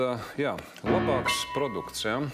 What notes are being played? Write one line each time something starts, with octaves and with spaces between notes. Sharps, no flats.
A1 D2 F3
B5 C#6 A#6 C7 E7 F#7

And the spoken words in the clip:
uh, jā, labāks produkts ja?